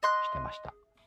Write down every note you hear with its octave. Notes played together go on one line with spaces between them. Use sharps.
D#5 C6 F#6